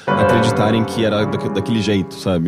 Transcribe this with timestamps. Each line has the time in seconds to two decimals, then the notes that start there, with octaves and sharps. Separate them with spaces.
0.07 F#2 D3 G3 A#3 C#4 B4
0.19 C5
0.29 A4 B4
1.19 C#3 E3 G3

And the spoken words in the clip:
acreditarem que era daque- daquele jeito, sabe?